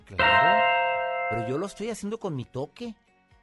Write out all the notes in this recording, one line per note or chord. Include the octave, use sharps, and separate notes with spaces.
C5 E5 F5 A#5